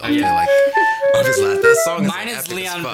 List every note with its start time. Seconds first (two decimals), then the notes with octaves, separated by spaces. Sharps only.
0.07 D4
0.23 G#5
0.47 C#5
0.74 A5
1.02 C#5
1.23 C5
1.37 G4
1.63 A#4
1.77 E5
1.98 G3